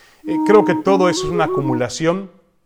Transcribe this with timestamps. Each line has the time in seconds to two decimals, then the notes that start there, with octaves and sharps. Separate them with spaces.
0.25 D#4
0.86 C#4
1.01 D#4
1.16 F#4
1.33 G#4
1.44 D#4
1.48 F#4
1.63 D#4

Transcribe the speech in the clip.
Eh, creo que todo eso es una acumulación